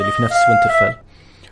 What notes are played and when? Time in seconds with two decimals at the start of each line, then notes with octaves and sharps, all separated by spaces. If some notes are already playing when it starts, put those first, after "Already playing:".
Already playing: D#5
0.31 F5
0.69 E5